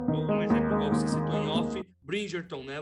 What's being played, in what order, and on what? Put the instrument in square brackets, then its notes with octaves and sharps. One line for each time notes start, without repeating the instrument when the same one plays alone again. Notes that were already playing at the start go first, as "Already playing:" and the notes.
Already playing: [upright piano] D#2 B3
D#3
G#3
D#2
G#3
D#2
D#3
G#3
D#2